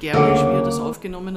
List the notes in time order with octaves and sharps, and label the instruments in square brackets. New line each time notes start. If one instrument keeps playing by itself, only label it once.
[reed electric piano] D2 D6 [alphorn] C#3 [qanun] A#3 [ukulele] A4 D#5 F#5